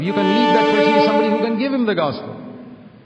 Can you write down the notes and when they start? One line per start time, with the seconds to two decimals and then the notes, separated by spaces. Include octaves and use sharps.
0.10 D4 A4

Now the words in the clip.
You can lead that person to somebody who can give him the gospel.